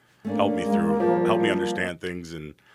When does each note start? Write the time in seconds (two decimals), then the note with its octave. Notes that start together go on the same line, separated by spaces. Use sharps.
0.25 A3 A#3 C#4 D4
0.65 G#3
1.00 F3 G3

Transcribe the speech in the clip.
helped me through, helped me understand things, and